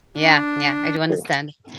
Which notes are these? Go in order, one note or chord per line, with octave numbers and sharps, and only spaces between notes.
D4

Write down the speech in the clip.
Yeah, yeah, I do understand.